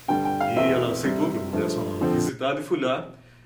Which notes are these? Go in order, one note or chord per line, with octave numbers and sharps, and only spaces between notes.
G2 D3 G3 G5
G5
F5
E2 B2 A3 C4 E5
C3 G3 C4
G2 F3 A3
F2 D3 F3 C4